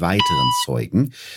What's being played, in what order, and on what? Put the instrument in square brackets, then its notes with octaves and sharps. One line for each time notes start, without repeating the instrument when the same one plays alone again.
[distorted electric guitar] B5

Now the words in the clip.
weiteren Zeugen.